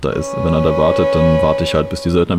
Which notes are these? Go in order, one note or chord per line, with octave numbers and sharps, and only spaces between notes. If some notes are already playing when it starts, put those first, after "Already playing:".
C#4 B4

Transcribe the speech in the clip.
da ist. Wenn er da wartet, dann warte ich halt, bis die Söldner